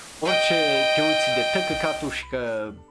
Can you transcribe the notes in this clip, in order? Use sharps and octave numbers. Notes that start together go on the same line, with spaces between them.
D#5 G5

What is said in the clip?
orice te uiți de tăcăcatul și că